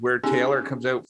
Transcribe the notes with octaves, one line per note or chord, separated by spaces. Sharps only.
B3 C#4 D#4 G4 G#4 G#5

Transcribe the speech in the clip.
where Taylor comes out